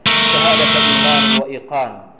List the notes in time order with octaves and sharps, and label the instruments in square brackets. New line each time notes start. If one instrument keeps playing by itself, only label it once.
[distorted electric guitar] A3 A#4